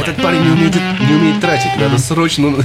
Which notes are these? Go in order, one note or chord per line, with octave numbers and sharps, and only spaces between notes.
C4
C3
G3
F#3
G#3
G4
C#3